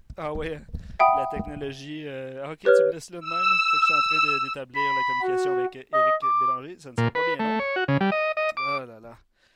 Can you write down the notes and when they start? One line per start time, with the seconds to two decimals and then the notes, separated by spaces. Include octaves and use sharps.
0.99 E5 F#5 G5 B5 D#6
2.65 G4 B4 C#5 F6
3.20 E6
4.75 B5
5.22 F#4
5.93 D#5
6.23 D6
6.98 A#2
7.15 B4
7.39 A3
7.59 C#5
7.76 F#4
7.88 C#3
8.01 G3
8.12 D#5
8.37 D#5
8.57 D6